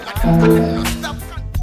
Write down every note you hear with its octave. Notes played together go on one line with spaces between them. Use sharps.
E3 A#3
E4 A4
A#3